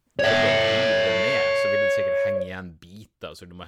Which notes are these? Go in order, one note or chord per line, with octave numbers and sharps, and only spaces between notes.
C#5 E5